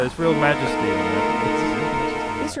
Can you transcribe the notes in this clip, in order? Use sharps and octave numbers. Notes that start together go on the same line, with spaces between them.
A3 B3 D#4 F4 A4 A#4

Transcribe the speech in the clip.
There's real majesty in that. There's It's- real majesty. In This that.